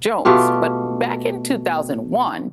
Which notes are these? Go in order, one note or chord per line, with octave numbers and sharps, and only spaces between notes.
B2 A3 F4 G4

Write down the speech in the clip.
Jones. But back in 2001,